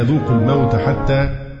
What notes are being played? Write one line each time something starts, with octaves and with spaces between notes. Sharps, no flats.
A#2 G#4
F4
D#4
A#3 C#4 F4
G#2 D#4
C#4
C#4
G#3